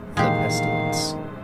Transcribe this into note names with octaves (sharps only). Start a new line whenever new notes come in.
A#2 D#3 E3 G#3 G4 F5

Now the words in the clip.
the pestilence,